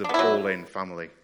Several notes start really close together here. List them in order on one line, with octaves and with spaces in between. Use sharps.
D4 B3 E4 F#3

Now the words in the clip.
of all in family